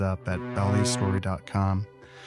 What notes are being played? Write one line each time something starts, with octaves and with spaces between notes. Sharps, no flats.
B2